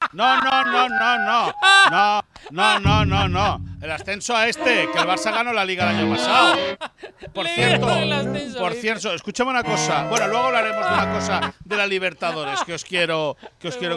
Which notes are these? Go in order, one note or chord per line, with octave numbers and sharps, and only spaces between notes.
A#5 E6 G6
E5 C#6 D#6 G#6
G#4 C#5 A#5
F5 G5 F#6 G6
G#5
G#5 F#6
G1 F2 C#3
D#4 E4 C5
G#2 D5 E5
E4 A#4 G#6
B3 D#5 A5
E4 F4 C5 A#5
G3 C#4 C#5 G7
C2
D#3 A#3 F#5 C6
C5 E5
F#2 C#3